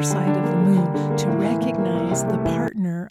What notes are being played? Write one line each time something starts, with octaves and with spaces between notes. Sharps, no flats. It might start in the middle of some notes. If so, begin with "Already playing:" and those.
Already playing: D3
G3
D4
A#3
D3
G3
D3
A#3
A2
E3
A2
A#3
C2
C3
A3
E3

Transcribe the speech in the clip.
side of the moon, to recognize the partner